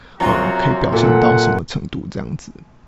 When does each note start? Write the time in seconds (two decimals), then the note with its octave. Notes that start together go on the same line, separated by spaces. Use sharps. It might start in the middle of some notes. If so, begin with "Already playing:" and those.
0.20 F#2 C3 F4 F#4 A#5
0.93 A#2 A4 F#5